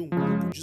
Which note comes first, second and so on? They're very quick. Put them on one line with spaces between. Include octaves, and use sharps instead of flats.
F3 C#3 G#3